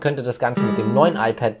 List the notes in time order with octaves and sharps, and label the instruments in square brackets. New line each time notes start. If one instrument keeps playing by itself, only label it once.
[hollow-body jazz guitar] G3 G#3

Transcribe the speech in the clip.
könnte das Ganze mit dem neuen iPad